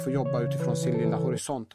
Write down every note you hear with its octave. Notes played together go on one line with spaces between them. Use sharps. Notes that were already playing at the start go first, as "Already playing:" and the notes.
Already playing: E3 C#5
C#3
C#5
C#3
E3 B4
E3
A4
E3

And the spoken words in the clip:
får jobba utifrån sin lilla horisont.